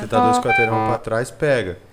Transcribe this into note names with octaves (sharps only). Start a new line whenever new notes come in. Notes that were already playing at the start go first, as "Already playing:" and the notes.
B3
G5
A2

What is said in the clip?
Você tá dois quarteirão pra trás, pega.